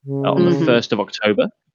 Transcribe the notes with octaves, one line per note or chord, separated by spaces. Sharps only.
C#3